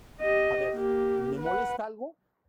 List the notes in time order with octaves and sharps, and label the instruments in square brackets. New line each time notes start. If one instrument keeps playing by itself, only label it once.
[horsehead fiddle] G4 D#5
A#3 G4
B4 F#5